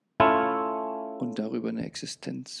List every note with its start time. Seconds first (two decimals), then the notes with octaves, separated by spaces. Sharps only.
0.20 A3 C#4 E4 F4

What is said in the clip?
und darüber eine Existenz